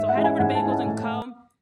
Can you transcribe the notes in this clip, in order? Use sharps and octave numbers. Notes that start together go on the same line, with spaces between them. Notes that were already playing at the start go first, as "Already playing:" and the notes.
Already playing: G#2 E5
F#5
G#3 C#4 E4
G#5
G#2 F#5
A5
G#3 C#4 E4
A5
A2